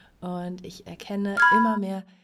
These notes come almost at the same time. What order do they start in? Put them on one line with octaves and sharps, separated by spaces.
F6 G#6 B5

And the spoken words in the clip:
und ich erkenne immer mehr,